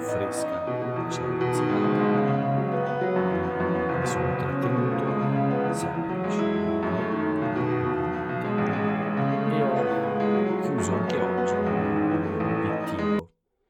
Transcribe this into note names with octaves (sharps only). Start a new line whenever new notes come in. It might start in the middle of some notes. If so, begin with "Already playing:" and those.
Already playing: A1 A2 B3
D#4
D#4
D#4
D#4
B2
B2
E2
B2
B2
B2
D#3
G#3
F#1
G#3
C#3
C#3
C#3
F#3
B3
B3
F#3
F#2
E3
B3
F#2
B3
F#1
B2
F#1
F#1
C#4
B2
A3
C#2
G#3
C#3
C#3
B3
E2
E2
E2
F#3
G#3
E4
A2
E4
F#2
A3
D#3
D#3
B1
B2
B2
B2
B1
B1
B1
G#3
A1
G#3
G#3
G#3
C#3
A3
A3
C#2
B3
A2
G#3
G#3
F#3
F#3
A3
F#2
F#2
B3
F#3
B3
G#3
A1
D#3
G#2
E3
A3
A1
E3
D#4
D#4
G#3